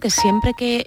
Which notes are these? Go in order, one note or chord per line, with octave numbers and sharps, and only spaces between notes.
A#5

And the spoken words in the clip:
que siempre que